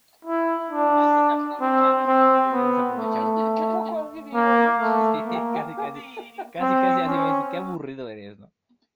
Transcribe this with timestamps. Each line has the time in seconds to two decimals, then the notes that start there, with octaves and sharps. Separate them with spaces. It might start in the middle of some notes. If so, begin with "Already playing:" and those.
0.25 E4
0.71 D4
1.61 C4
2.07 C4
2.52 B3
2.98 A3
4.34 A#3
4.79 A3
5.25 A#3
6.61 C4
7.07 C#4